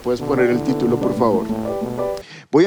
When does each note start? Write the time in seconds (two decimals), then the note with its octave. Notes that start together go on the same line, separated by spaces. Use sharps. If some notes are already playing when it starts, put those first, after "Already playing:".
0.19 B2 D3
0.36 B3 G4 D5
0.52 D3 E3
0.68 B3 E4 A4
0.84 B2
1.00 G3 D4 B4 D5
1.16 A2
1.33 E3 A3
1.49 A2 A3
1.65 G4 B4 D5
1.81 B2 A3
1.98 G4 B4 D5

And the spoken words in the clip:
puedes poner el título por favor. Voy